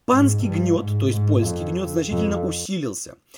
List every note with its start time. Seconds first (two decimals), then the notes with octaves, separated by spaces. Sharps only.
0.10 G#2
0.43 G2
0.76 G#2
1.10 G#2
1.43 F2
2.10 F2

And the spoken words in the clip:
Панский гнет, то есть польский гнет, значительно усилился.